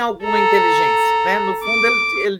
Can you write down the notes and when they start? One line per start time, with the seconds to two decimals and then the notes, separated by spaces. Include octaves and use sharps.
0.23 A4 A#5
1.63 D6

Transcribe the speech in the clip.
alguma inteligência. Né? No fundo, ele, ele